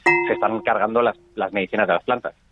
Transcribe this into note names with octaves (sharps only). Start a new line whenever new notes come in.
F4 F#5 A#5